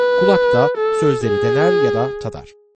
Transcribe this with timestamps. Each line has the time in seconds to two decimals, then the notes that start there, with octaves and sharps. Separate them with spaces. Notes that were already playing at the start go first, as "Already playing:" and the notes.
Already playing: B4
0.78 A4
1.24 G#4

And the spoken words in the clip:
kulak da sözleri dener ya da tadar.